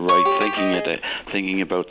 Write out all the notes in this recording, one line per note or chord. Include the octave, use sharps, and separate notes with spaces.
C#5 C#6
G4
G4
D#5
G#4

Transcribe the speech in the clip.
right, thinking it, uh, thinking about